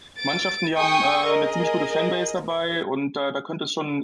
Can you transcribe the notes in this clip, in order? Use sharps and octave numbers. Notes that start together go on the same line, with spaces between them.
A6 D7
G#4 G5 G#5 C#6 D#6
G#4 A#4 D#5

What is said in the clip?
Mannschaften, die haben äh, eine ziemlich gute Fanbase dabei und äh, da könnte es schon